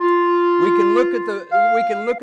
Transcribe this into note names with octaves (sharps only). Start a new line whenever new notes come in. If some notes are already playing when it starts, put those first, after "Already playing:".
F4
F5